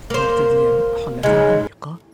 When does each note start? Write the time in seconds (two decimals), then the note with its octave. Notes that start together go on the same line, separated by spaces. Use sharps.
0.10 A#3 C5
1.23 G#2 C#3 G#3